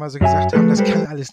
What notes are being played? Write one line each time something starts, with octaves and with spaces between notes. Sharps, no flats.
F#2 F#3 E5 G#5
F3 A3 A#3 G#4 A4 B4
G3 G#3 G4 A4 B4 C5